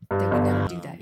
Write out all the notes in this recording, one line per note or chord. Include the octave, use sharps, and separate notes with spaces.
G2
G1